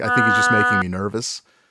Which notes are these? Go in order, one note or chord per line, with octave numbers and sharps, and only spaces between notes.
B3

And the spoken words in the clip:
I think he's just making me nervous.